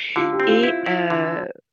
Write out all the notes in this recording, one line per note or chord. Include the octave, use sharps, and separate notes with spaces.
D3 F4
G4
C4
F4
E4
E4
D3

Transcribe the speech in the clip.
et